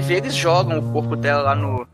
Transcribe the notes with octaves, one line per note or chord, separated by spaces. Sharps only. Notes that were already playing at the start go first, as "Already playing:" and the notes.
Already playing: C#3
A#2
G#2